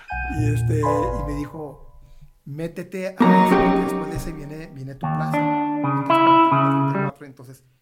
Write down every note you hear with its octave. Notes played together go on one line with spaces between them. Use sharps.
B1 F#5 G#5 G6 D#7
E2 A#2
B4 D5 F5 G#5 B5 C6
G#1
F#3 A#3 D#4 A#5
C#4 G4
D#2
D4
C#3
E4
E4
C#3
G3